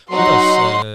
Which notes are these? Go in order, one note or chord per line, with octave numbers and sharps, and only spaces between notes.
F#3 D#4 F#5 C6